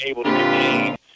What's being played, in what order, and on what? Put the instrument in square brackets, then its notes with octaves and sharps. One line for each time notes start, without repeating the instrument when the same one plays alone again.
[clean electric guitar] A#2 D3 [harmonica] F4 G4 B4